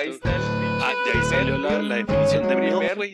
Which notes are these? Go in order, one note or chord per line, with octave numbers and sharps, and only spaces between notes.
D1 G#1 A2 B4
D1
G#3
G1 D#3 G#3 C#4
F#3 G#3